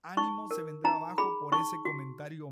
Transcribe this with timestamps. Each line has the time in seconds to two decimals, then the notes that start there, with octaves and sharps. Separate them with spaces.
0.17 D#4 C#6
0.51 A#4
0.84 D#4 A#5
1.18 G#4 B5
1.52 D#4 C#6
1.85 F#4